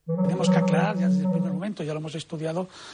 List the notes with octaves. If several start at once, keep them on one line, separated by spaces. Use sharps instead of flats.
E3
F#3
E3
F#3
E3
F#3
E3
F#3
E3
F#3
F#3
E3
F#3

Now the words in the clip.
Tenemos que aclarar ya desde el primer momento, ya lo hemos estudiado,